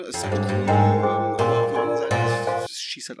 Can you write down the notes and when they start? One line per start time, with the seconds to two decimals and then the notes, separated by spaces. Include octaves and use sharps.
0.14 F2
0.23 G2
0.31 G#2 D4 G#4 C5
0.49 G2
0.67 G#2 A#4 D#5 G5 A#5
1.03 G#4 C5 G5 C6
1.39 A#2 G4 A#4 F5 G#5 C6
1.75 F4 A#4 D5 G#5 C6
2.11 A#2 C5 F5 G#5 C6
2.47 C5 F5 G#5 C6